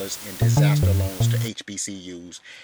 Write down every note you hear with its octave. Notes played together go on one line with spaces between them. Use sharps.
A#2
D3
F#2
A#2